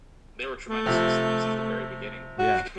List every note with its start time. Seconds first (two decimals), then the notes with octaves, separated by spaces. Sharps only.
0.68 A3
0.86 C3 F3
2.39 F#4